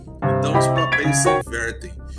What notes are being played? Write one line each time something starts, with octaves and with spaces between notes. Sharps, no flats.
G2 C3
C3 E4 G4 D#5 B5
C#6 A6 F7
G#6 B6 D7
C#3
F#4 A#4 C#5 G5